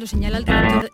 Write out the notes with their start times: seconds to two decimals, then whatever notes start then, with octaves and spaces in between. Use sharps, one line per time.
0.13 D1 D#2
0.33 F3
0.48 G#1 F2 E3 A3
0.64 A2 F3 G#3